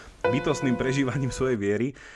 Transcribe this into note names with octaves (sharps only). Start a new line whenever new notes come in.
F3 B4
F3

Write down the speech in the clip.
bytostným prežívaním svojej viery,